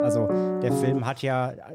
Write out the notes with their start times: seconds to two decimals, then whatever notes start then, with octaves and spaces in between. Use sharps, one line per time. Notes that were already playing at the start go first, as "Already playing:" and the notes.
Already playing: D4
0.29 F#3
0.69 C#3